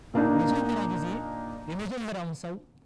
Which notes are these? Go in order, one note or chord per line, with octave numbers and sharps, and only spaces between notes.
A#2 A#3 D4 D#4